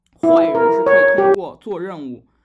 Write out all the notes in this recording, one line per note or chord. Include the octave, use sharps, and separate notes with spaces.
E4
A#4
C#5
G4